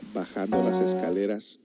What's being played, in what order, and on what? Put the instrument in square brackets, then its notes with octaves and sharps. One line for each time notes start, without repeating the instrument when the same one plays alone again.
[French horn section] F#3 [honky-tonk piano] A#3 C#4 F#4